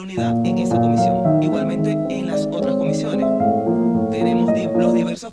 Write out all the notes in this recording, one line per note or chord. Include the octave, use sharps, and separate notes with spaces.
A#2
F#3 A#3
A#2
F#3 A#3 F5
D#3 E5
G#3 C4
D#3
G#3 C4
D#3 D5
G#3 C4 C#5
D#3 D5
D5
G#3 C4
E5
A2 F5
F3 A#3
A2
F3 A#3
A2 D#5
C#5
F3 A#3
D5